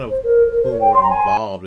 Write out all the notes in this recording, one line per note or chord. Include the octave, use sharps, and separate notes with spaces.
C5
A#4
A#4
C5
C#5
G5
C6
A#5
G#5